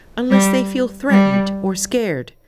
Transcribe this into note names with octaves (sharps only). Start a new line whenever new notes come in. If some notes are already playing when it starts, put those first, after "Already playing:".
G3
G3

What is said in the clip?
unless they feel threatened or scared.